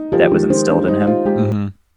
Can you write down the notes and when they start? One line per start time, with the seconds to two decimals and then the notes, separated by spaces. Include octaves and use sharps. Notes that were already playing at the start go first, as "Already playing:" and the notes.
Already playing: D#4
0.12 F3 G4
0.32 D#3 G#3
0.50 D#3 C5
0.69 D4 G4
0.88 D#4 C5
1.07 F4 C5
1.26 G#3 G4